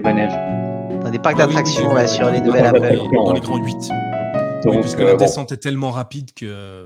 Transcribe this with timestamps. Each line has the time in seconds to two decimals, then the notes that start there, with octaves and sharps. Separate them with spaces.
0.04 C#3 F#3 C#4 G#4 G#5
0.19 F#5
0.33 E5
0.47 A#2 F#3 C#4
0.90 F#3 C#4 F#4
1.33 E3 A#3 C#4 G#4 B5
1.55 B5
1.76 A#2 A#3 E4 A#4 C#5
1.90 C#5
2.04 E5
2.18 B2 F#3 A#3 D#4 F#5
2.62 A#2 A#3 E4
3.05 G#3 C#4 F#4 A#5
3.47 B2 F#3 A#3 E4 A#5
3.90 A#2 G#3 C#4 F#5
4.13 E5
4.34 C#3 G#3 C#4 D#5
4.76 E3 B3 F#4 C#5